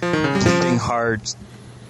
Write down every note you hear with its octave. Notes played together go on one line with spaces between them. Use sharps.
F3
D#3
C#3
G3
F3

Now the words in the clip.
bleeding heart,